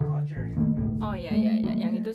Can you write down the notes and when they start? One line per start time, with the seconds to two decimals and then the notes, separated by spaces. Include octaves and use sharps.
0.01 D3
0.36 A1
0.57 D#3 A3 A#3
0.76 G1 C#2 A2
1.31 G#3 A3
1.63 F#3 G3 A3 A#3